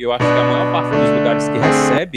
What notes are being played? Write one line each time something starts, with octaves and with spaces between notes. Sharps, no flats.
B2 B3 D4
D3 A3 D4
D3 A3 C4 G#4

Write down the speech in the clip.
eu acho que a maior parte dos lugares que recebe